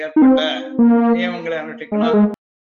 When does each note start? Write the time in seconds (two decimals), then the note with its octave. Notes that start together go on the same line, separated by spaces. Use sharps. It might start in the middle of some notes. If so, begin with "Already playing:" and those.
0.16 D#4
0.22 C4
0.79 A#3
1.92 G#3
2.02 A#3
2.14 G#3